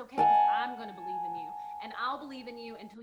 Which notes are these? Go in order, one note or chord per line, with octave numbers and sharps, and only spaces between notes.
F#5 G#5 A5